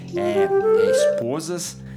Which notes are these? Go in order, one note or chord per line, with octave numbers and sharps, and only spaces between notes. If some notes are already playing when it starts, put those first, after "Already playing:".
F4
G4
G4
A4
A#4
C5
D5